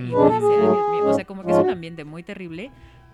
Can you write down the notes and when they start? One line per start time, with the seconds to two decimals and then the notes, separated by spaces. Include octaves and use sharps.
0.12 F2 C#3 G#3 D4 B4
0.27 A4
0.41 G#4
0.56 G#2 F#3 A3
1.01 G#2 G#3 C#4
1.44 G#2 F3 G#3 C#4 F4
1.60 F#4